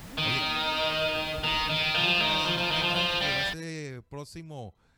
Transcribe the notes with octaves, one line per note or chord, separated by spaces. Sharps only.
D#3
D#3
D#3
F3
D#3
F3
F3
D#3
F3
F3
G3